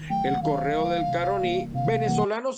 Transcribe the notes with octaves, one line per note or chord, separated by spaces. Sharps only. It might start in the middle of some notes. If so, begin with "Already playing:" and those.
Already playing: D#3
F#3 A3 G5
F#5
D#3 F5
F#3 A3
C3
E3 G3 A#3
C3 F5
E3 G3 A#3 F#5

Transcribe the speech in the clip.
El correo del Caroní, venezolanos